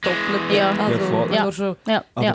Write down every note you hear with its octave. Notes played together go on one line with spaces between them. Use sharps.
E3 G#3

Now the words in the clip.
doppelt. Ja. Also, Ja, Ja. nur schon Ja, Aber ja.